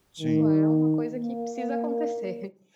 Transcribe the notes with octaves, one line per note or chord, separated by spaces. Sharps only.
D#3
A#3